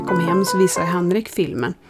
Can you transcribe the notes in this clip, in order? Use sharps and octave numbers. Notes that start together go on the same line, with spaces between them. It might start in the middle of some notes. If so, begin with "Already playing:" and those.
Already playing: C#3 F3 A3
B4 B5
C5 C6
B4 B5
C5 C6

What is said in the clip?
kom hem så visade jag Henrik filmen.